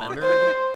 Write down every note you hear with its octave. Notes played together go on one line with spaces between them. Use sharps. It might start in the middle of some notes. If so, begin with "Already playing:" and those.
C5